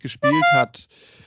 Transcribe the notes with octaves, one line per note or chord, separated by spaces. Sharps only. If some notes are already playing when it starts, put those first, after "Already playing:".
D5
B5
F5